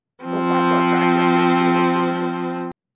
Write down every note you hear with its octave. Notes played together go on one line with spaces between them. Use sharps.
F3 C4